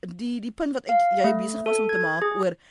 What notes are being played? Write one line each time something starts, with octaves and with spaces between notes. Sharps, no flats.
F5
A3
A4
G#6
G#4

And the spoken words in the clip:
die die punt wat ek jy besig was om te maak oor